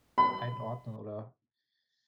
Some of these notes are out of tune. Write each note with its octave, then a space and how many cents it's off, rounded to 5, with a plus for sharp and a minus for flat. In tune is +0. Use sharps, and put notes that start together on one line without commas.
B5 +30